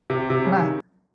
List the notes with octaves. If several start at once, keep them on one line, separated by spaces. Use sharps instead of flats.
C3
C3
C#3
D#3